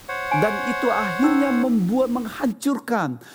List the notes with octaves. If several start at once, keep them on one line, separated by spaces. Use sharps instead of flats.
C5 C#5 F#5
G#5
C#4 D#4 E6